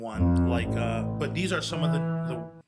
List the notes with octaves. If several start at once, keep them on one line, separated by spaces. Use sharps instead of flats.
F2
A1
E3